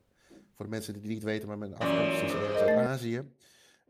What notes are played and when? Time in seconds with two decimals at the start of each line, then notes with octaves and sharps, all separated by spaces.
1.81 F#2 A#2 E3
2.30 G#2
2.55 A#4 D#5
2.68 A3 A6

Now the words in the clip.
voor de mensen die het niet weten, maar mijn afkomst is ergens uit Azië.